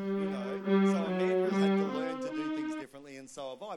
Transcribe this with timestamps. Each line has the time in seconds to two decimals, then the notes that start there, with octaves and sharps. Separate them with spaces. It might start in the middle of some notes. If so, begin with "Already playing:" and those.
Already playing: G3
0.64 G3
1.07 F#3
1.48 G3
1.90 C4
2.31 D#4